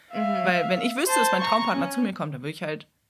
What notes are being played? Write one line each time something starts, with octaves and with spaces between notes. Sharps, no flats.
E5 F5
C5 A5
A#5 C#6
C#4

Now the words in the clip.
Mhm. Weil wenn ich wüsste, dass mein Traumpartner zu mir kommt, dann würde ich halt,